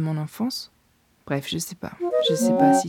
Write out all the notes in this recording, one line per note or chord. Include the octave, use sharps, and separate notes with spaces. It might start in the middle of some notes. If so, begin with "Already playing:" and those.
F4
B4 D#5
A#4 C5
F#3 A#3
C#4 G5